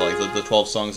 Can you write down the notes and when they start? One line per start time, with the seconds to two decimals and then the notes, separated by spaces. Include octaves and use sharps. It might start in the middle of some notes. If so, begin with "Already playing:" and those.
Already playing: F4 G#4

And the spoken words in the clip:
like the, the twelve songs